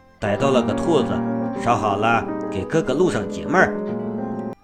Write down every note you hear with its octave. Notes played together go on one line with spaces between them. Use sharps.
G3
A#2
A#3
C#4
G3
A#2
A#3
C#4
C4
G3
D#4
G#4
C4
G3
D#4
G#4
B3
G#3
D4
G#3
B3
G#3
D4
G#3
F#3
A#2
A3
C4
F#3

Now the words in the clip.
逮到了个兔子，烧好了给哥哥路上解闷儿。”